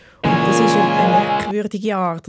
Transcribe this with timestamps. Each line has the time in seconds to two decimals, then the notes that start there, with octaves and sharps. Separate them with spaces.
0.25 A#2 C#3 E3 G#3 A#3 C#5 G#5